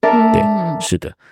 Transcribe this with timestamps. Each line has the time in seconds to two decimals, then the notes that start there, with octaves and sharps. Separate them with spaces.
0.03 D4 A4 A#4 D5 E5